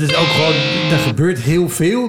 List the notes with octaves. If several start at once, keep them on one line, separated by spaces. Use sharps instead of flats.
D#3 C5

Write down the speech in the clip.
is ook gewoon, er gebeurt heel veel.